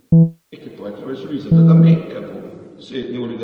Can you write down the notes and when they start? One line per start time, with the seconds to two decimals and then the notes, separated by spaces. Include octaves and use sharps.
0.12 E3
1.51 E3